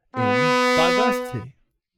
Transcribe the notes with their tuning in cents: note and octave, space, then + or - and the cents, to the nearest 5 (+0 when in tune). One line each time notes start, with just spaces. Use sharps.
B3 +20